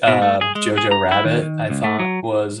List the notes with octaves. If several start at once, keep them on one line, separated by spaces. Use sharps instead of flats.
B2
A3
G#4
G#3
G#4
A#5
E4
D#3
D#3
C#2
A3
F#3